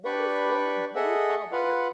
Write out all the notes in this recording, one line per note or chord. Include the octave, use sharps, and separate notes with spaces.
D4 G4 B4 D5 B5 C#6
G#4 A4 D#5 E5 F#5
F4 B4 F#5